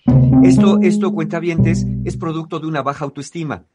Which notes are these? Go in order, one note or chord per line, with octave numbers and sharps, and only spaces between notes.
D2 C3 B3
C4
G#3
B1 B2 G3